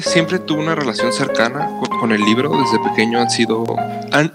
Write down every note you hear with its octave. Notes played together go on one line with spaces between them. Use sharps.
G#2 C#5
G#3
C5
G#3
G#3 C5
C4 C#5
G#3 G#5
G3 C6
A#2 C6
G3 A#5
C6
A#5
G3 G#5
A#2 G5
A#2
G#3 F5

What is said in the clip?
siempre tuve una relación cercana con, el libro. Desde pequeño han sido, han,